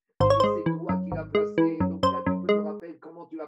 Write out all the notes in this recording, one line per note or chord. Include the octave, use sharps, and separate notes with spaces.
G#1 C5
C#5
G#3 C5
E3
F#2
G#1
G#3
E3
F#2
F#2 C5
F#2
G#3